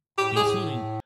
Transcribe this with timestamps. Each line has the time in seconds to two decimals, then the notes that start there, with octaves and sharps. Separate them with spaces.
0.18 A2 G4
0.36 G#4